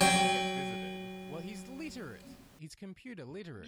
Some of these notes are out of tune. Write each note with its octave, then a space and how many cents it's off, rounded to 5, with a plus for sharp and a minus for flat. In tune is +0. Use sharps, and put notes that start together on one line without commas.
F#3 +15 G5 +0